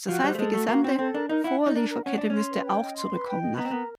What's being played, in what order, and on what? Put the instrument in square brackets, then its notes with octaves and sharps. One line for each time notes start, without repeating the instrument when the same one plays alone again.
[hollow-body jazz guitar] F3 [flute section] F#4
[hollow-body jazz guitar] G3 [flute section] C5
[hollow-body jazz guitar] A3
[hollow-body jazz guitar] G#3 [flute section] A4
[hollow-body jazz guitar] A3 [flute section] F#4
[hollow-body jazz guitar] A#3 [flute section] F#4
[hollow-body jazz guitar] C4 [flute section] C5
[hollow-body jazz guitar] C4 [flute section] A4
[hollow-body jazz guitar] D4 [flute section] A#4
[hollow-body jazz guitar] D#4 [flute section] A#4
[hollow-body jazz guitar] E4 [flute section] F#5
[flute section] D5
[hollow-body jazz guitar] D#4
[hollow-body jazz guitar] D4 [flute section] A#4
[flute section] A#4
[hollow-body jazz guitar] C#4 [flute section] F#5
[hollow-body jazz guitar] D4 [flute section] D5
[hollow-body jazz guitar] C#4
[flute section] C6
B4
G5
D#5
C6
B4
G5
D#5
[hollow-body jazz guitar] B3 [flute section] A#5
[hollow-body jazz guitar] C4
[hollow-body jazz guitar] B3 [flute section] A#4